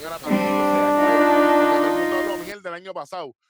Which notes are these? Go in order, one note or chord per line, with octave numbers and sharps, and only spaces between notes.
G3 C4 D4
D#4 F4